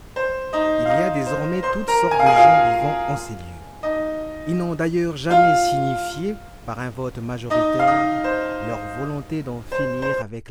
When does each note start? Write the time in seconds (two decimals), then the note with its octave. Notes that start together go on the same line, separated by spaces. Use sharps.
0.16 C5
0.53 D#4 D#5
0.85 F5
0.89 D#4 D#5
1.26 C5
1.63 C5 C6
1.88 A#4 A#5
2.11 G#5
2.19 F5
2.26 G#4 G#5
2.36 F4 F5
3.83 D#4 D#5
5.30 F4 F5
7.50 D#4 D#5
7.79 F5
7.87 D#4 D#5
8.24 C5
9.72 C5
10.02 C5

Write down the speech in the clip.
Il y a désormais toutes sortes de gens vivant en ces lieux. Ils n'ont d'ailleurs jamais signifié, par un vote majoritaire, leur volonté d'en finir avec